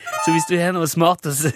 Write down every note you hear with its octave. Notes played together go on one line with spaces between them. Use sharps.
F5
D#5
A5